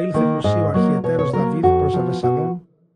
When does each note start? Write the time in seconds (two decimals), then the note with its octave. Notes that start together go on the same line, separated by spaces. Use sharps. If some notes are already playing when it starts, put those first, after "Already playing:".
Already playing: D#5
0.14 D#3 A#3
0.44 G#2 D#5
0.74 F#3 A#3
1.04 B2 C#5
1.19 C#5
1.33 F#3 A#3 A#4
1.63 F2 F#4
1.93 F3 B3
2.23 B2 F#4